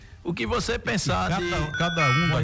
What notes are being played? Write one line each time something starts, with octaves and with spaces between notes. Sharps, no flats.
G6
F#6
D6 E6 A#6 C#7 D#7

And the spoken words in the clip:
O que você pensar Cada, de cada um Boiadeiro.